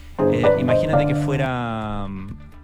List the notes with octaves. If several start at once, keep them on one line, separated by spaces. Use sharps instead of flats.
G1 G#4 C5
B4 D5
G1
C5 D#5
D3 D5 F5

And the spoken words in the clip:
eh, imagínate que fuera mm,